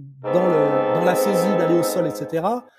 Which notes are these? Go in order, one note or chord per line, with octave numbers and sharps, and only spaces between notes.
G#2 B3 C4 A4